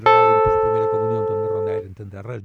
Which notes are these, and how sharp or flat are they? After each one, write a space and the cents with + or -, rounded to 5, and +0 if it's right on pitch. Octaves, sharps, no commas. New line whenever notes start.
A4 +0 C5 +25